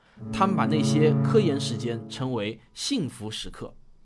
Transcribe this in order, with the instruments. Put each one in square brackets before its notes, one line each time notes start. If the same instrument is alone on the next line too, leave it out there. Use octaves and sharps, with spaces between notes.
[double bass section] A2 C#3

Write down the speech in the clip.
他们把那些科研时间称为“幸福时刻”。